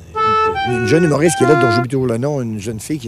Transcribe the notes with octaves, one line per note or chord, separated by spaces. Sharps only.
A4
G5
F#4
G5
F4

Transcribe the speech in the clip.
une jeune humoriste qui est là, dont j'oublie toujours le nom, une jeune fille qui